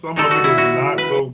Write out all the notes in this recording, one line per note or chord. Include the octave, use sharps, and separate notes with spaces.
D#3 G3 D#4 A4
F#4
E4
F#4
B4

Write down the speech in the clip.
some of it is not so